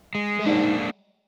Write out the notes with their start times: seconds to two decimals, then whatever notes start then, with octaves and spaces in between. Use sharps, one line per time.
0.15 G#3
0.46 G#2 G#3 A#3 D4